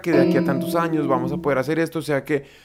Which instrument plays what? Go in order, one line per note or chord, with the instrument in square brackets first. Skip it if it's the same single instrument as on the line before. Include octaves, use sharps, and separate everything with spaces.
[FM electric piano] F3 F#3 D#4 E4